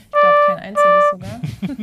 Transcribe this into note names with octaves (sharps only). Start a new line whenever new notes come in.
D5
D5